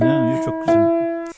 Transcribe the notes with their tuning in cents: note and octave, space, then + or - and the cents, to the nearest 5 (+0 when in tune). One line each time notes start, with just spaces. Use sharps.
E4 -35
E4 +25